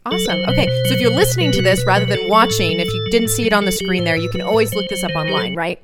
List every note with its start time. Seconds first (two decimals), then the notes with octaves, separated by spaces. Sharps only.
0.11 F#3 A4
0.25 B4
0.30 F#3 C5
0.48 B2 C5
0.67 B2
0.85 F#3
1.04 B2
1.22 B2
1.41 F#3 B4
1.53 G4
1.59 B2 F#4
1.77 B2 B4
1.96 F#3 B4
2.08 B4
2.15 F#3 A4
2.33 F#3
2.51 A2
2.69 F#3
2.88 A2
3.06 F#3
3.25 A2
3.43 F#3
3.62 F#3 A4
3.80 F#3 G4
3.99 A2 C5
4.17 A2 B4
4.35 F#3 B4
4.54 A2
4.72 F#3 C5
4.91 F#3
5.09 D#3 C5
5.28 F#3 G4
5.37 A4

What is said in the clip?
Awesome. Okay. So if you're listening to this rather than watching, if you didn't see it on the screen there, you can always look this up online, right?